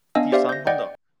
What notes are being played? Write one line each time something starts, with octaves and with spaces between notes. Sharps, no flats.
B3 D4 D#5 F5 G#5 E6
G4 C5 D5 E5 F5
G6 A#6
D5 D#5 F#5 G5 G6